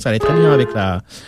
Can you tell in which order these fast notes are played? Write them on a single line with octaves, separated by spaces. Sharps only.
G#4 A3 F4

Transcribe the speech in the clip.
ça allait très bien avec la